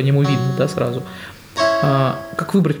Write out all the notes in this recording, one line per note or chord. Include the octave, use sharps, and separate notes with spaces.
F#3
C#4 E4 C5 C#5 A#5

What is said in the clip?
нему видно, да, сразу. А, Как выбрать